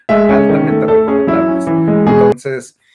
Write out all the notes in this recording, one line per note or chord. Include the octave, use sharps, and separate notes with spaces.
G#3 E5
C#4
D#3
A3
A3 A4
C#4 G#4
F#3 E4
C#4
E3
G#3
B2 G#4